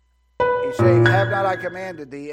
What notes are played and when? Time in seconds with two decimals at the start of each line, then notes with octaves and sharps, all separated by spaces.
0.40 B4
0.79 A#2
1.06 G#6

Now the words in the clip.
He's saying, Have not I commanded thee?